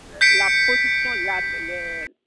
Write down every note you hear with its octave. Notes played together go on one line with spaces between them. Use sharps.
G6 B6 C#7 D7